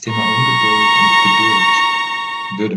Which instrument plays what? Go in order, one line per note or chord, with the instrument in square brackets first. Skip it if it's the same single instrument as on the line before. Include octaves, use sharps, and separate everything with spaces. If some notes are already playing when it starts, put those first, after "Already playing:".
[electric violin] A#5 C#6